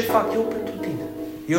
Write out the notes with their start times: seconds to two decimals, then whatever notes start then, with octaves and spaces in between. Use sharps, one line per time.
0.09 D4 F#4 G#4 A#4 B4 E5